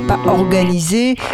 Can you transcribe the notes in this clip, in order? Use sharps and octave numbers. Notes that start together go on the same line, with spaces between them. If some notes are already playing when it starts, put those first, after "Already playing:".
Already playing: B2
F#3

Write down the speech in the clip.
pas organisé